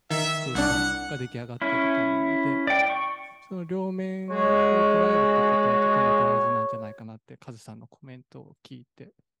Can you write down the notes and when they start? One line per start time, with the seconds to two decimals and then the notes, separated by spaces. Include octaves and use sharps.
0.10 D#3 E5
0.55 C2 D4 F#5
1.62 C#4 E4
2.67 D5 G5
2.90 C#6
4.31 G#3 F#4 C#5